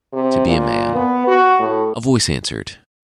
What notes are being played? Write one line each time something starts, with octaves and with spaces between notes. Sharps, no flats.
C3
A#2
B3
F#4
A2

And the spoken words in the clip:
to be a man. A voice answered,